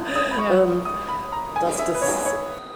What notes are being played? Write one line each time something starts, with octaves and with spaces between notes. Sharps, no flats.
D#6
B5
C#6
D#6
B5
A#5
G#5
E5
B4
C#5
C#5